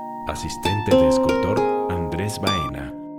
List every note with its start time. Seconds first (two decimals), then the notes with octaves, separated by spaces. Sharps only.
0.65 A5
0.91 C4
1.29 A#4
1.57 G#4
2.47 D6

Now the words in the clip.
asistente de escultor Andrés Baena